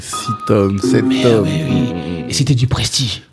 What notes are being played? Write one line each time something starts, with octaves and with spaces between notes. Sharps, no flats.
D#6
C3
D#4
B3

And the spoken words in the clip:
6 tomes, 7 Mais, tomes. oui. Hmm, hmm, Et c'était du prestige.